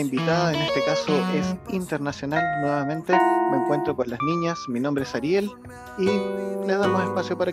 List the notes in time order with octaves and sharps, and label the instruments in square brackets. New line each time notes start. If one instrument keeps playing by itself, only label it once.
[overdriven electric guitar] E3
E4
C#5
F#3
[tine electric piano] F5 A#6
E4 F4 F#5 A#5
D6
[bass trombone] G3 [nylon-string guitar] F#4 B4
[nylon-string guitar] G#2 [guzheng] B3 F#4